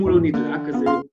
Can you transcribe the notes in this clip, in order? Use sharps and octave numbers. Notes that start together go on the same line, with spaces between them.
E2 G#2 E3
D3 A#3
B3 F4
F5 C6